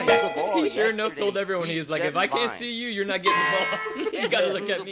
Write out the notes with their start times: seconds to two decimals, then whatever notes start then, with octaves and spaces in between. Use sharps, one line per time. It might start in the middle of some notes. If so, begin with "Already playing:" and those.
0.08 A#4 E5 G#5
3.27 A4 C6